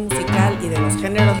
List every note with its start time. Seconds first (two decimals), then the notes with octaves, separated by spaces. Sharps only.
0.11 C3
0.28 G#2
0.33 A2
0.76 G#2
1.18 A2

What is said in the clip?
musical y de los géneros